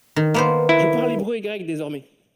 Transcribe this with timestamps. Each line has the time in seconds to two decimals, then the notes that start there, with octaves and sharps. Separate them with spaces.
0.16 D#3
0.34 A#3 B3 C5
0.69 E4